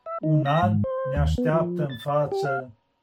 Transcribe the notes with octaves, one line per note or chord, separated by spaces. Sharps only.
E5
D#4
A#6
G#2
C5
D#2
B3
F3
A6
D5
G4
F5